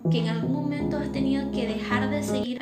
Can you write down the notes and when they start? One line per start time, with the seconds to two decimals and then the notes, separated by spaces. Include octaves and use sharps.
0.05 E3
0.43 C3
0.80 C#2
1.17 C#2
1.53 G#3
1.91 G#2
2.28 G#3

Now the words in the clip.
que en algún momento has tenido que dejar de seguir